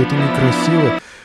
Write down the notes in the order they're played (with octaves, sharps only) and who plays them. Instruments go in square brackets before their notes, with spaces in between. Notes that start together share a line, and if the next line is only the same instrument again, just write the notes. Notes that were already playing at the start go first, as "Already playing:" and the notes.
Already playing: [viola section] F3 B3 D4
E4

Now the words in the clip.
это некрасиво,